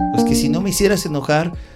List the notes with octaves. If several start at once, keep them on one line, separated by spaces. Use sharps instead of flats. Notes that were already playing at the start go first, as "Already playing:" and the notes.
Already playing: D4 G5
A#3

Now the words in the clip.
Pues que si no me hicieras enojar,